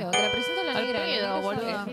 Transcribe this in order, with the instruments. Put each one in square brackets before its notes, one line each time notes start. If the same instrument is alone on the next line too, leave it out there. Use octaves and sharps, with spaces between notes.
[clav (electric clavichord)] G#4 D5 F#5 [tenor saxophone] B4 [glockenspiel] D7 G7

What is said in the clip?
Pero Te la presento a la Al negra. la pedo, sabe.